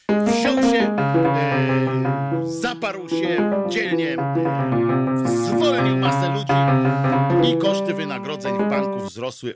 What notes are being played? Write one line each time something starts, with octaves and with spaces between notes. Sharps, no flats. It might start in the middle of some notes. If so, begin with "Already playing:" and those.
G#3
A#3
C4
C4
A#3
G#3
C#3
E3
C#3
C3
C3
C3
C#3
E3
E3
F3
G#3
G3
F3
F3
E3
C#3
E3
C#3
C3
A#2
C3
C3
A#2
A#2
C3
C#3
C#3
C3
C#3
C3
C#3
F3
E3
G3
G3
G#3
G3